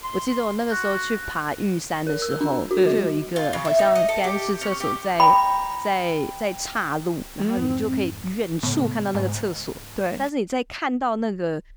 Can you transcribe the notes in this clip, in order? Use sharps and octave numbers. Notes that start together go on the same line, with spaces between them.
C6
F#4
A#4
E6
D4
F#4
G3
F4
C#3
E5
D#4
D#5
A4
G4
C#4
G4
G5 A#5 B5
F2 G#2
A2 C#3 B3
G#2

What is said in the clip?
我记得我那个时候去爬玉山的时候，就有一个好像干式厕所在。在在岔路，然后你就可以远处看到那个厕所。嗯、对，但是你在看到那个